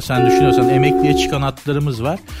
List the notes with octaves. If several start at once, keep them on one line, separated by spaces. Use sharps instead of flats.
C#4 F4 F#4 A4 F#5